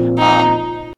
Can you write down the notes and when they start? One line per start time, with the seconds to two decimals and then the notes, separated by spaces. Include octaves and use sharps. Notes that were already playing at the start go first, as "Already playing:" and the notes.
Already playing: A#2 F3 C4 F4
0.18 D#4